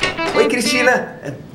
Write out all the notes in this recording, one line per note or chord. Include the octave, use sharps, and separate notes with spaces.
F#4
E4
D4
D4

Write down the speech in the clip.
Oi, Cristina.